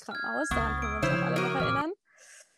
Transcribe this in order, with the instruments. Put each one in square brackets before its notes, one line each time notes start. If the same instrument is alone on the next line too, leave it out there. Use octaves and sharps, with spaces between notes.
[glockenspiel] F6 G#6
[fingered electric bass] C#2 [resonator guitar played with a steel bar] B3 [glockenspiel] C#6 D#6
[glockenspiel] E6 D7
[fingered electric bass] C#3 F3 [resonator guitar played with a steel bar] E4 C5 C#5
[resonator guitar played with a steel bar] F#4 A#4 [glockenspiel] D7 D#7
[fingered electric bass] A#2 E3 [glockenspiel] D6 F6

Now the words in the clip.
Krankenhaus. Daran können wir uns auch alle noch erinnern.